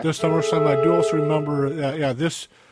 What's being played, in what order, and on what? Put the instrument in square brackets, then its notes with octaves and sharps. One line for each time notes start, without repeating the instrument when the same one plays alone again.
[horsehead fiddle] G#4 E5 [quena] A4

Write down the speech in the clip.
this SummerSlam. I do also remember that yeah this